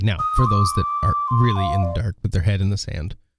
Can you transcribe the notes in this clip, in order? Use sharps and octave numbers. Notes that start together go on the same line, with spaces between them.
D#6
C6
D6
C6
F5
D5